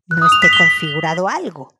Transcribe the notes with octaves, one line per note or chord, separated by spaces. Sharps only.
F#6
D#6
F7
B6
G7